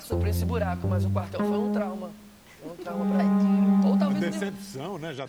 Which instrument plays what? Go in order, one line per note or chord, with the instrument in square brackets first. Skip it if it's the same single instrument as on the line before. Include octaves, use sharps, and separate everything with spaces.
[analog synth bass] F2
G2
G#3
[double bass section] G3 G#3